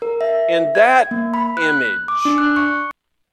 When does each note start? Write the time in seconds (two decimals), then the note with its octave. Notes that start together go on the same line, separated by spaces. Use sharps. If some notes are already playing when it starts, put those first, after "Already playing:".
0.02 A#4
0.21 E5
0.75 G#6
1.11 A#3
1.34 B5
1.57 F#6
2.08 D6
2.25 D4
2.38 F#6
2.56 C#6